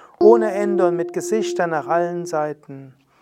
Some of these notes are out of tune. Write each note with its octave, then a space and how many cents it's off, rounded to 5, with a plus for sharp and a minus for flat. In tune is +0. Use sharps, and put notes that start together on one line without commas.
F4 +5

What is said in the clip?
ohne Ende und mit Gesichtern nach allen Seiten,